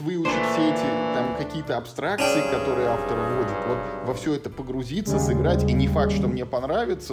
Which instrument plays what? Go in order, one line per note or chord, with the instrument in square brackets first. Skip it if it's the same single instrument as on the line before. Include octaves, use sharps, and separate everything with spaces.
[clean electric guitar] A#2 [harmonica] E3 [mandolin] A3 C5 [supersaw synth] D4
[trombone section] B1 G2 C3 [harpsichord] C#4 D4 G5 [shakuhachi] G#4
[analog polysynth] D#2 C#3 G3 G#3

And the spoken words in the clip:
выучить все эти там какие-то абстракции, которые автор вводит, вот во все это погрузиться, сыграть, и не факт, что мне понравится,